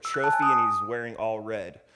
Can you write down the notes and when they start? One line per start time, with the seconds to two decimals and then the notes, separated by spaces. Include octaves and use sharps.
0.05 E6
0.14 F#6
0.24 A5
0.33 G#5
0.43 D#6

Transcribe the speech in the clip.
trophy and he's wearing all red.